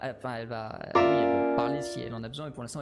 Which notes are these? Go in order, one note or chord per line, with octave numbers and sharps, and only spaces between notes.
A#3 C#4 F4 A#4 D5 E5